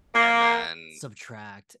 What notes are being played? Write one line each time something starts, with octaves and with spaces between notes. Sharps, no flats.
A#3